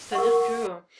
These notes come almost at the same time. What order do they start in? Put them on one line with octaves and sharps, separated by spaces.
F#5 C#6 A#4